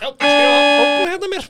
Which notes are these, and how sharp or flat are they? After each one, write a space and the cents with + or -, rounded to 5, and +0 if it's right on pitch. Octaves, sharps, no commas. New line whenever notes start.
D4 -25 G#5 +0